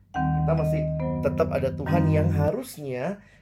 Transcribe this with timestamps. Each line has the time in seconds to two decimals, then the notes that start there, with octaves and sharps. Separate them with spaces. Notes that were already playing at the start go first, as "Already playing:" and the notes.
0.14 D#2 D#3 G3 C4 F#5
0.58 D#5
1.00 F#2 F#3 B3 C5
1.86 F#2 D#3 G3 C4 D#4